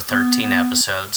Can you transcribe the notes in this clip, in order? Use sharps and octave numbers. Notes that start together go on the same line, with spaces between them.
B3
B3